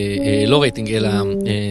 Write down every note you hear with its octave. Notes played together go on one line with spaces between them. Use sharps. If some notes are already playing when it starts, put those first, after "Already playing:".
C#4
G3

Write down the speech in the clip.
אה, לא רייטינג אלא אה,